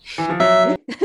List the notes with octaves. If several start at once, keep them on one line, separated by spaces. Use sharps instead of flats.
E3
F3
F#3 E5